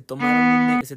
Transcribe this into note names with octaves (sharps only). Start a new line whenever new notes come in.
B3